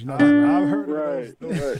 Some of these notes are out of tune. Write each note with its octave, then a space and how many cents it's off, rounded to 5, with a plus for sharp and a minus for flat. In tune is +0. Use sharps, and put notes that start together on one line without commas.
D4 -20